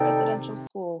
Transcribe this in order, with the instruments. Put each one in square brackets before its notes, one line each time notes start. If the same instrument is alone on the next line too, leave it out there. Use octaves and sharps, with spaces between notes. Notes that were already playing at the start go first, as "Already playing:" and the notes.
Already playing: [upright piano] C3 D#3 [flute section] D#4 A4 D5 G5